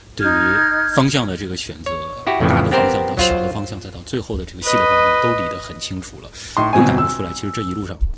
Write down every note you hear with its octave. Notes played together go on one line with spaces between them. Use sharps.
D#4 F6 G6 G#6
C#5
E4 F#4 G4
F2 A2 C#3 E3 F3
B3 C4 G4 A#4 C5
F#3 F4 C5
B4 D#5
A2 D#4 C6
G1 B2 C4 G#5
E6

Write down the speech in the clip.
对于方向的这个选择。大的方向到小的方向，再到最后的这个细的方向，都理得很清楚了，能感觉出来，其实这一路上